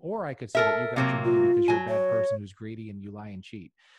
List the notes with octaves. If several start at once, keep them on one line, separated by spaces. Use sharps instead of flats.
A4 A#4 E5
C3 F#3 A#3
F4
F#3 G#5
C#5